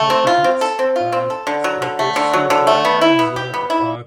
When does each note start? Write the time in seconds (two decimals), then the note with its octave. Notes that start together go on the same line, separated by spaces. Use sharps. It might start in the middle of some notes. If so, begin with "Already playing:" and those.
Already playing: A3
0.10 C4
0.27 F4
0.44 C4
0.61 A4
0.79 C4
0.96 F4
1.12 C4
1.30 A4
1.47 D3
1.64 F#3
1.82 D3
1.99 A3
2.16 D3
2.33 F#3
2.50 D3
2.67 A3
2.85 B3
3.01 E4
3.19 B3
3.36 G4
3.54 B3
3.70 E4